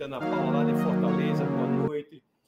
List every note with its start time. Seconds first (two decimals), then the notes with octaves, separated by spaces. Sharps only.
0.20 D#3 F#3 A#3 F5
0.78 D#5
1.07 C#5
1.37 C#3 F#3 A#3